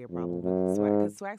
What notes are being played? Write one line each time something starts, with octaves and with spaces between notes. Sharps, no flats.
F2
F#2
G#2